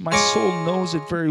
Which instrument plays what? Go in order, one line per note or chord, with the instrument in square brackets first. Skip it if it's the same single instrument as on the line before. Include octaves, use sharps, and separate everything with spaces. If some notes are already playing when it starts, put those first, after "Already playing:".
[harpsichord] F4 G#4 C#5 D#5 C#6 D6